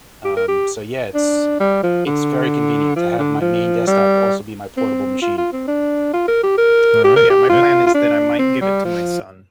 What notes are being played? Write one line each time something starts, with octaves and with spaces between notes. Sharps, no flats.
G4
A#4
G4
D4
G3
F3
D3
F3
D3
F3
G3
C4
F4
F4
C4
D4
F4
A#4
G4
A#4
G4
A#4
G4
F4
F4
D4
C4
G3
F3